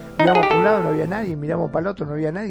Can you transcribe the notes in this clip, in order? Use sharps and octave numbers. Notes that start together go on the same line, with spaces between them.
D#4
F#5
G#4
G4
A4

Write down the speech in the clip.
Miramos por un lado, no había nadie, miramos para el otro, no había nadie.